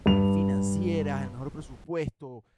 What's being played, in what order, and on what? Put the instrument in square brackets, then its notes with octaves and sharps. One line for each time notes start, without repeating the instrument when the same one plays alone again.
[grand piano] G2 F7